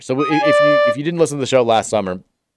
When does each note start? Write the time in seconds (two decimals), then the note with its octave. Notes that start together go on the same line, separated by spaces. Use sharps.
0.19 D#6
0.30 G#5
0.42 D5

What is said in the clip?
So if you if you didn't listen to the show last summer,